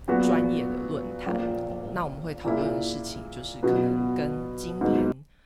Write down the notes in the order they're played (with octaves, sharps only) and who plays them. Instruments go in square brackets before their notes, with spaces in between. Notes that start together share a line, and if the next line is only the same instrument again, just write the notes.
[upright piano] A#2 F#3 B3 F#4
A#1 A#2 A#3
A#2 A#3 E4 G#4
B2 F#3 B3
G#2 F#3 B3 D#4